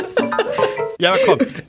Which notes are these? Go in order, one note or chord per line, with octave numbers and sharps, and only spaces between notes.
F#4
A#3 C#4 C#5 D5 B5 D7
A5 B5 D#6 F6 G6 A6
B4 C#5 D5
G#4 C5 A5 B5 C6
A4 A#4 E5 A#5 B6 D7